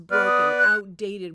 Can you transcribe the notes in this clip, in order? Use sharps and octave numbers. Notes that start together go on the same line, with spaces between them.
B3 B4 D5 F6
D#6
F#6